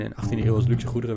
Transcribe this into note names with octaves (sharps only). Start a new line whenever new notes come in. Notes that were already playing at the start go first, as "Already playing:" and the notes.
G2
A#2 A#3
B2
E3 A#3